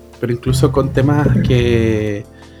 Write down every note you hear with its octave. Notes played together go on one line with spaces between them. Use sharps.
E2 C3
E2
F#2 A#2
B2 F#3
E1 D#3
F#2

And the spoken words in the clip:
pero incluso con temas que,